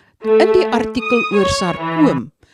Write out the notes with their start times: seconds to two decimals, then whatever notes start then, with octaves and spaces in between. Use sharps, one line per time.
0.23 A3
1.01 D#6
1.35 C#5
1.78 E3